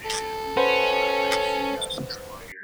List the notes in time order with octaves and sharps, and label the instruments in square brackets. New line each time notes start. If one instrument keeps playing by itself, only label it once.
[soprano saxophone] A4
[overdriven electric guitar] C#4 [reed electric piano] B4 C5 F#5